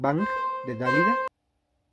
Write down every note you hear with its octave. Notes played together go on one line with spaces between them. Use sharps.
C5
C5